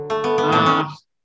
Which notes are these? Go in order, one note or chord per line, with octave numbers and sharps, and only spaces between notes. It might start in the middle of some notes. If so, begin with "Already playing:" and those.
Already playing: D3 F#3
A3
B3
B3
B3 D4
C#4